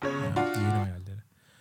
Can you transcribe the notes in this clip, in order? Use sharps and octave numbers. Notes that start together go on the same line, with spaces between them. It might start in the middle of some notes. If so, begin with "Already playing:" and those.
G1 C#3 C#5
D4 F4 F#4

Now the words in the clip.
Evet. Yeni hayallere.